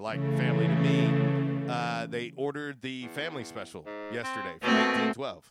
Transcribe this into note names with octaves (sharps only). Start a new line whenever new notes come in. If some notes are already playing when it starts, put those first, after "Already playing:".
C#3 E3 A3
E2
G#2
C4
B2 A3 A#3 C4 F#4